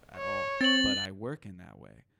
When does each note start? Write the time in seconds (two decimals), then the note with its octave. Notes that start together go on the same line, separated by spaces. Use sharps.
0.17 C#5
0.61 C4 A6 F#7